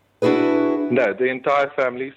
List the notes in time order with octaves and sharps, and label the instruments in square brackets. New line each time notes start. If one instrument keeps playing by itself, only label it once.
[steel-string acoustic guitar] D4 E4 F#4 G#4 B4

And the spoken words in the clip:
No, the entire family.